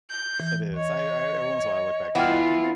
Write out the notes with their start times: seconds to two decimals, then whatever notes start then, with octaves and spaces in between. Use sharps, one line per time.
0.10 G6
0.40 E3
0.76 C#5 D#5
2.15 E3 B3 E4 F4 F#5 G5 F6